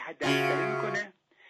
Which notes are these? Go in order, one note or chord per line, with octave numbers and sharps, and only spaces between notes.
C#3 F4 F#4 E5 F5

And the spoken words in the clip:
حد اکثری می‌کنه